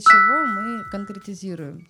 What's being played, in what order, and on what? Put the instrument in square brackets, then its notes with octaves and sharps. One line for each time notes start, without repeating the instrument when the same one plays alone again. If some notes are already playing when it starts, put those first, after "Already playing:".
[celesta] E6 F#6 B6